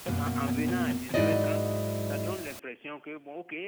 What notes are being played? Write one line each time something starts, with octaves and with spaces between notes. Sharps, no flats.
F#2 B2 A#3
G#2 F#3 D#4 E4 D5 D#5